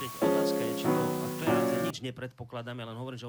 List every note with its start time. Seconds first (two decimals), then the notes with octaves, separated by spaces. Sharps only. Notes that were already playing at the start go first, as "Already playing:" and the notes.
Already playing: C#6
0.22 F3 G#3 C#4
0.84 D#3 F#3 B3
1.46 A#2 F#3 C#4